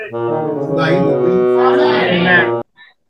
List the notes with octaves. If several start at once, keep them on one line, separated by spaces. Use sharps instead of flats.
A#2
D#3
D3
C#3
C#3
C#3
B2
B2
A#2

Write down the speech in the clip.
खुदा ही देते हैं।